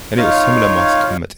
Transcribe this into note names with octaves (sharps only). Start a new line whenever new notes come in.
D#4 F4 C#5 F5